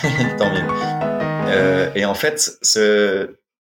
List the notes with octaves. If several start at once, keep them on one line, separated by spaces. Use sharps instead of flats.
D#3 B6
B6
G#3 B3 A6
D#3 A6
A6
G#3 B3
C#6
D#3 F#5
G#3 B3 E5
D#3 D#5
G#3 B3
C#3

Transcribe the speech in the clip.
tant mieux. Euh, et en fait, ce,